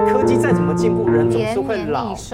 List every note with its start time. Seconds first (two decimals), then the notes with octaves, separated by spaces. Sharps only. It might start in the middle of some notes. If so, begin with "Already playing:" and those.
Already playing: G#3 A4
0.22 A#2
0.51 F3
0.79 A#2
1.07 A#2